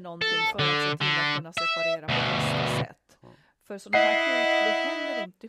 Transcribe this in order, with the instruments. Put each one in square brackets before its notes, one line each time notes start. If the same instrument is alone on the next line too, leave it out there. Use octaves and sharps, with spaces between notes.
[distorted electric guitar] A4
D3
D3
E5
D2 B2
[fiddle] E4 [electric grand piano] D#5 F#5 C7